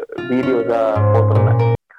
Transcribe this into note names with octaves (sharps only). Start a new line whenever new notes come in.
F4
C#4
G#2
A#2
A#4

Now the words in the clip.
வீடியோஸா போட்டிருந்தேன்.